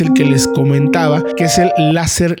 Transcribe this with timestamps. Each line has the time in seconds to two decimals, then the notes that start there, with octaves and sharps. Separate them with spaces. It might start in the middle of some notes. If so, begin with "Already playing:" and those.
0.05 C4
0.20 A#4
0.36 A#4
0.50 A#4
0.65 A#4
0.79 C4
0.95 A#4
1.09 A#4
1.24 D5
1.40 F5
1.54 F5
1.70 D5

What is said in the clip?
el que les comentaba, que es el láser